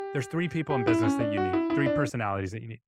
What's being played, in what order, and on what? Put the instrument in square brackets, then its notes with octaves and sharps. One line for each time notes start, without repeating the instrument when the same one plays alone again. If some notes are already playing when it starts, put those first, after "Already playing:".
Already playing: [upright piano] G4
G4
E4
C#4
D4
F#4
E4
E4
D4